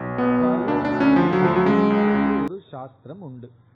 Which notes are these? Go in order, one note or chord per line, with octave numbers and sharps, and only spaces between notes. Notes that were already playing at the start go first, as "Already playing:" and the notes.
Already playing: B1
B2 B3
B1
D2 D4
D4
D2
C#4
D3 F3
F#3
D2 F3
F#3
C#3 G#3
C#2
C#3